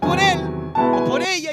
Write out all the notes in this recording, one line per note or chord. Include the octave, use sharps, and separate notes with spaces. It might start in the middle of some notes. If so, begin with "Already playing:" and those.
E2 C3 D#3 F#3 G#5
B2 G#3 B3 E4 A5
G#5